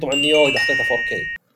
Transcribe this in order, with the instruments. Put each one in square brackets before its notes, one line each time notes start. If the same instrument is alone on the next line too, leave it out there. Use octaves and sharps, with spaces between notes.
[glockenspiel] F7
F#7
D7
E7
A#6